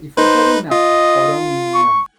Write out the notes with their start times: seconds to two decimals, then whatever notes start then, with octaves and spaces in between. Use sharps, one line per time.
0.17 D#4 B4 C5
0.71 F4 D#5
1.74 C#6